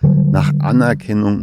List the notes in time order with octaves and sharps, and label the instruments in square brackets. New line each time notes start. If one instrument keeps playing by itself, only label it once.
[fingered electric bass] D3 F#3 G3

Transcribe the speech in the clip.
nach Anerkennung,